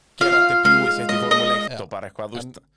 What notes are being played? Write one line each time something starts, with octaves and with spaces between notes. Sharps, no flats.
F4 F5
G#3 F5
G#3 D#5
D#5